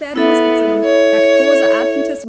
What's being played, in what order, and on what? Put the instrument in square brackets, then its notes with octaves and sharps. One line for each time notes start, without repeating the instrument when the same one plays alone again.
[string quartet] B3 [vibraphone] E4 A4 E5
[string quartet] C#5